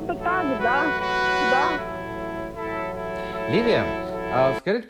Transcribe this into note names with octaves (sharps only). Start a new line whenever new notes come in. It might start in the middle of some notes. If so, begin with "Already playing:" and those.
Already playing: A1 A2 F#3
E4 A4
F#4 B4
F#4 B4
E4 A4
A1 A2 F#3 E4 A4
E4 A4
E4 A4
E4 A4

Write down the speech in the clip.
бы так, да, да. Ливия, а скажите,